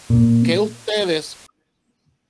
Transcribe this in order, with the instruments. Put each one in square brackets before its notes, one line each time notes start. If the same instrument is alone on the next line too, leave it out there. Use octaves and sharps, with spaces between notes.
[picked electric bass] A#2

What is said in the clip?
¿Qué ustedes